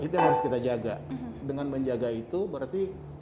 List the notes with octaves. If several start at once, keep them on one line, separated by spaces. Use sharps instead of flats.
B4 G5 A5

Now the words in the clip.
itu yang harus kita jaga Mhm. dengan menjaga itu berarti